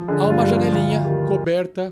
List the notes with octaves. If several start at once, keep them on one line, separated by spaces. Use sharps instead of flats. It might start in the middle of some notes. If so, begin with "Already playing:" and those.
Already playing: F3
D3 G#4
G2
F4
G2
F3 G4
D2 F4
D2
D#3 G4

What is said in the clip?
há uma janelinha coberta